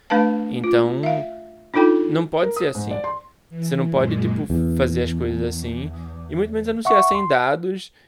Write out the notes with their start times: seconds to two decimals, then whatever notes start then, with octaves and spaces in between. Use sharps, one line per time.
0.10 A3 D4 B4 F5 A5
0.64 F4
1.03 E5 F5
1.74 D4 D#4 F4 A4 G5
2.43 A#4
2.56 D#6
2.75 G#2
2.91 D5
3.04 C6
3.50 E3
3.91 F#2 A#2 G#3
4.50 E2
6.85 E5 F#5 C#6
7.15 C6